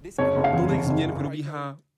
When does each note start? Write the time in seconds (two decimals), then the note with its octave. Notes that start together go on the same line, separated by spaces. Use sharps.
0.18 F#1 C#5
0.36 F#1
0.44 F5
0.53 E2
0.70 F#1
0.87 F#1